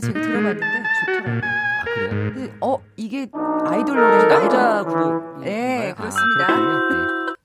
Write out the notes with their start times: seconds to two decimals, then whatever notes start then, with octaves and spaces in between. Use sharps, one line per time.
0.03 A#2
0.15 D#4
0.35 G#3
0.62 A5
0.85 A5
1.08 F#4
1.26 A#2
1.43 G#5
1.86 A#4
2.11 G#2
3.34 B1 D4 D#4
3.95 G#1 D#4 A4 A#4
4.40 E3 G#3 C#4 D4 F4
4.85 E3
6.16 E6 G6
6.49 E4 F#4 C5